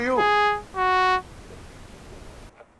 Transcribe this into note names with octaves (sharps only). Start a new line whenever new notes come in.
G#4
F#4